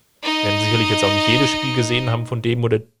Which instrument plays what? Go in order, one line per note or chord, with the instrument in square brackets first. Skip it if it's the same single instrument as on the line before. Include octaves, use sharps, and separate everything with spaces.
[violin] D#4 D#5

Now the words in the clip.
Wir werden sicherlich jetzt auch nicht jedes Spiel gesehen haben von dem oder